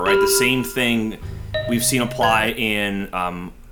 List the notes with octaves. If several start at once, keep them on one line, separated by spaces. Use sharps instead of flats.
G3 F4 G4 B5 F6
G#1 D#2
C3 D#5
G#2 F3 B4 G#6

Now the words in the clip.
right? The same thing we've seen apply in um,